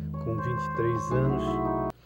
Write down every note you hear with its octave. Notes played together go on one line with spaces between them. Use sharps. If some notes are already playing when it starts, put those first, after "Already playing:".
Already playing: E2 D#3 G#3
C#5
C5
C5
C#5
C5
C2 C3 F#3 A3 D#4 G#4
E4 F#4
E4
D#4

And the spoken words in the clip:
com 23 anos,